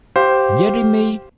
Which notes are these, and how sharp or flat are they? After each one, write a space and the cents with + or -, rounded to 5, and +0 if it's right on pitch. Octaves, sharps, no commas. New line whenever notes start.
G4 -15 C5 +0 F5 +0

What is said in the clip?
Jeremy